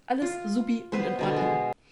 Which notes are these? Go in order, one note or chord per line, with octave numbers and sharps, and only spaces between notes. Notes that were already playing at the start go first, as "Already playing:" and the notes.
F4
B3 B4 C5
B2 D3 B3
G#3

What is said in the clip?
alles supi und in Ordnung,